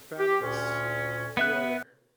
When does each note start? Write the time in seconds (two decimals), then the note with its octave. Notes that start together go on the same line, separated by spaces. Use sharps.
0.19 G4
0.42 D2 A#2 C#4
1.37 B3 E5 F#6